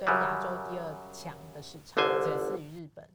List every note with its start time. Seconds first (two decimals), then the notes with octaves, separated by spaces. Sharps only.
0.07 F#2 C#3 F#3 G3
1.97 G1 C2 D3 C5 G#5